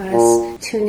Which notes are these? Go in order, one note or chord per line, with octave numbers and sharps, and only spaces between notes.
A#2